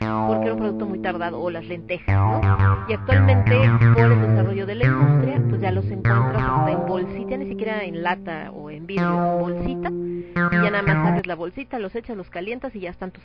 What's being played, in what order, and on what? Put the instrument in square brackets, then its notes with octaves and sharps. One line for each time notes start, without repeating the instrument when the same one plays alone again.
[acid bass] A2
G2
A2
G2
G2
G2
A2
A#2
A#2
A#2
A2
C3
D3
C3
A#2
A2
G2
A2
A#2
C3
C3
D#3
F3
G3
F3
F3
F3
D#3
F3